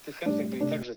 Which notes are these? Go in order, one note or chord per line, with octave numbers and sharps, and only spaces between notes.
A2 G3 D4
C3 A3 D4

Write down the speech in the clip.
tych chętnych byli także